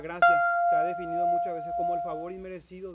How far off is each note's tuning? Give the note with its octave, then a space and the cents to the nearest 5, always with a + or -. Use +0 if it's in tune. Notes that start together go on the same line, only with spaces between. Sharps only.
F5 -10